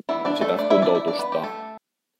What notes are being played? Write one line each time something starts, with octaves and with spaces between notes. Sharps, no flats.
E3 B3 D4 E4 E5
D4 D5
A3 A4
D4 D5
E4 E5
D4 D5
E4 E5
D4 D5
B3 B4
G4
A3 A4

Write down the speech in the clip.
sitä kuntoutusta.